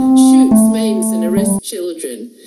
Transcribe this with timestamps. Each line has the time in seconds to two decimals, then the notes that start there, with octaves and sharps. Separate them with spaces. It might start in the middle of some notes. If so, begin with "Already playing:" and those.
Already playing: C4
0.51 A3
1.37 G3